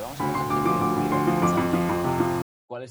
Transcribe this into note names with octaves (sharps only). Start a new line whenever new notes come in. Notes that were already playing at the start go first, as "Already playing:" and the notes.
D2 B5
D2 C6
D2 D6
F3 D6
D2 D6
D2
D2 C6
F3
F2 D6
F2
F3
F2
C3
F3